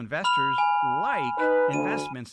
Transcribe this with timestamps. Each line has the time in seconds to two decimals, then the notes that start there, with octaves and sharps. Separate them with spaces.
0.24 B5 F6 F7
0.58 G#5
1.38 D#4 B4
1.73 D2 D#7